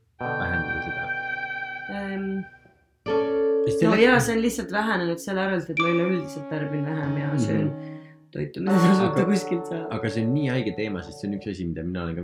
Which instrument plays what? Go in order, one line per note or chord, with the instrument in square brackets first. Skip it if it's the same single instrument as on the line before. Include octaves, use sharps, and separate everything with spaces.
[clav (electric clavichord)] B2 D3 [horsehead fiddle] G5
[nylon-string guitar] C#4 A4 D5
[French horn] C#4 [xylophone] D6 D7
[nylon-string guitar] D#3
[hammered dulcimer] D3 F#3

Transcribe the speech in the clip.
vähendada seda? ähm,. no jaa, see on lihtsalt vähenenud selle arvelt, et ma üleüldiselt tarbin vähem ja söön mm. -hmm. toitu, mida tasuta kuskilt saab. aga see on nii haige teema, sest see on üks asi, mida mina olen ka